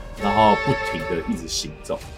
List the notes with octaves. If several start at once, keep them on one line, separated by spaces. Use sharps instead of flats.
A4 C#5